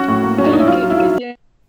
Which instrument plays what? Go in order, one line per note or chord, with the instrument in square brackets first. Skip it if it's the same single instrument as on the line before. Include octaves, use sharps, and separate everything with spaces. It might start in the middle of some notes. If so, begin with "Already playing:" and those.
Already playing: [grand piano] C#4 [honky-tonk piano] F#4
[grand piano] A2
A#3
[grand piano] F#3 [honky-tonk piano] C#4
[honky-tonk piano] D4
[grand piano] F#3 [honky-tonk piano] D#4
[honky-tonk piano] E4
[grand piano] F#3 [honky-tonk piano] F4
[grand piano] F#3
[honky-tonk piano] E4
[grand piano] F#3